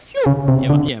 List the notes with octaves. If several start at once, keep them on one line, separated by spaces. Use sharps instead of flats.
C#3
C3
D3